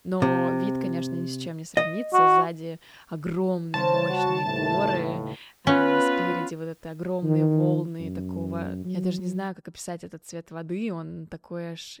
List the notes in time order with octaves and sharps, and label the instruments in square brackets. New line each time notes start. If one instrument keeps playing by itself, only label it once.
[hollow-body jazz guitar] C3
D#5
[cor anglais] F#4
[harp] C#3 G3 C4 [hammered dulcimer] C5 C#5 F5 [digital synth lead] A5
[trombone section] F#4
[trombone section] D#2 A2 [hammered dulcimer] B4 E5 G5
[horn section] B3 F4 B4 [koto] C#4
[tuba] D#3
F#2
F#3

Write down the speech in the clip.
Но вид, конечно, ни с чем не сравнится. Сзади огромные мощные горы, э, спереди вот это огромные волны такого... Я даже не знаю, как описать этот цвет воды, он такой аж...